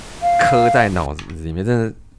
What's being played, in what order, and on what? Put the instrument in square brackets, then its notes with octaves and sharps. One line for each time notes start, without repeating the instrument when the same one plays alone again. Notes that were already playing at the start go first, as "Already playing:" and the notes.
[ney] F5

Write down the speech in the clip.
刻在脑子里面，真的